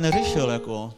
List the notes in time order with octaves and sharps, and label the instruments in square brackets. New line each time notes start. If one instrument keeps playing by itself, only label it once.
[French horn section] A#3 G#4 [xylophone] G5